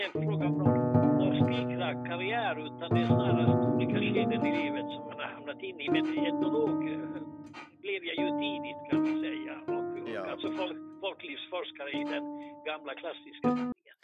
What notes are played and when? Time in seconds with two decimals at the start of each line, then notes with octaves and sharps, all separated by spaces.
0.15 D#3
0.40 D3
0.65 B2
0.94 B2
1.03 D3
1.40 B2
2.91 A#2
3.09 B2
3.29 A#2
3.47 B2
3.66 D3
3.91 G#3
4.16 A#3
4.41 D4
5.87 F4
5.92 D#4
6.17 D4
6.41 D#4
6.67 D#4
8.18 D4
8.92 D#4
9.68 F4
10.44 D#4
11.93 D4
13.44 B3